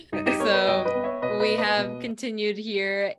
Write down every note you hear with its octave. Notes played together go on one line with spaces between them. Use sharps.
G2 D#4
D#4 G4
B3 A#4 C#5
B4 D#5
G2 D#5 G5
B4 D#5
B3
C#5 E5
B2 B4 D#5
B4 D#5
A#3
B4 D#5
B2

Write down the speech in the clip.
so we have continued here.